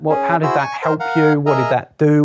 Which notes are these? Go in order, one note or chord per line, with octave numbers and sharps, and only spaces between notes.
C#4 G#4
E4 F#4 G#4 C5 E6
G#5 C#6
A#4 C5
A#4 F5 F#5
G#4 A#4 D#5 E5 A#5